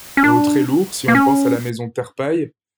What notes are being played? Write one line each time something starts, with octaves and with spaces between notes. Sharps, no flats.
C#4
D4
A#3
C#4